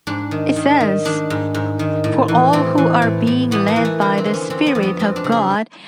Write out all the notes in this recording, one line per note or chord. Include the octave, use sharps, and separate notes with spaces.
G#2 D4
D#3
D#3
D#3
D#3 D4
G#2
G#2
D#3
A2
E3
A2 C4
E3
A2
A2
E3 B3
A#3
E3
A3
D3 A#3
C4
D3
C#4
D3 C4
B3
F2
B3
F#2 C4
D4
C#3
G#4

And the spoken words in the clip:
it says, For all who are being led by the Spirit of God,